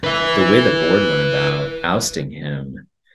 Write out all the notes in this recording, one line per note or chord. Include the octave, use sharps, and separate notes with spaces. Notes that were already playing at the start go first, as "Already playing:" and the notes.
B4 E5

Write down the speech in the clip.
the way the board went about ousting him.